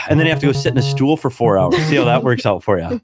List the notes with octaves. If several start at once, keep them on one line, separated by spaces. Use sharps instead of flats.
G#2
D#3
C#3
C#3
D#3
C#3
B2
C#3
D#3
C#3
D#3
D#3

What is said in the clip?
And then you have to go sit in a stool for four hours. See how that works out for you.